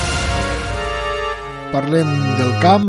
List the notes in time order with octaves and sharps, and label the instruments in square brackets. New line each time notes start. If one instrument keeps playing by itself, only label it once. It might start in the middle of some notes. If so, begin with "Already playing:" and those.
[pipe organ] G2 A#4 C#5
G#4 A4 D5 A#5
C#3 A4
G#2 F#4 D#5 D#6 F6